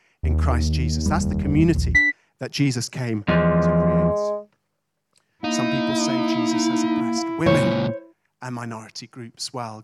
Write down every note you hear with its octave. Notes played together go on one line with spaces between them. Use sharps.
D#2
F1 G3
A#1 D#2
D4 B6
E2 F3 G#3
A#3 D#4 E4
C#2 A#2 C5 C#5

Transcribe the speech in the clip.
in Christ Jesus. That's the community that Jesus came to create. Some people say Jesus has oppressed women and minority groups well.